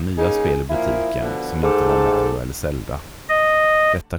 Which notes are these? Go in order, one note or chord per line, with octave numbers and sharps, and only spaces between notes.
C#3 A#3 D#4 G#4
A#2 F3 A#3 E4
B2 D3 F3
G#2 A3 G4 A4
D#5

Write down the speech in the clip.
nya spel i butiken som inte var Mario eller Zelda. Detta